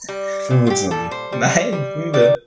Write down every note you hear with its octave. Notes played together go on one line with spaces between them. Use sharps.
G3
A#2
F4
G4
G3 A4
C5
G3
G3
D#3 D5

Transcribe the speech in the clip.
25. Nein, Fünfer.